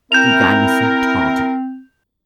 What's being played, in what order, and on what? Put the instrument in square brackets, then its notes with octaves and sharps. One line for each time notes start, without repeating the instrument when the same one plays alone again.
[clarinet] C4 [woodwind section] E4 A#4 [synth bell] G6 F7